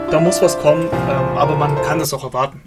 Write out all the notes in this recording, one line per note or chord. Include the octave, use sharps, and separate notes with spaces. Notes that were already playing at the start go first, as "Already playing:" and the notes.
Already playing: C2 D4 E4
F4
E5
D5
C5
C5
C2 A#2 F3 C5
C5
A#4
A4
C5